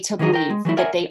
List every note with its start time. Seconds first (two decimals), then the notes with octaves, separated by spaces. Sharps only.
0.19 D#3 E3 F#3 D#4 G#4
0.33 A#4 G5
0.50 G#3
0.65 E3 F#3 A3 E4
0.77 A#4 D5 E5 F#5 G#5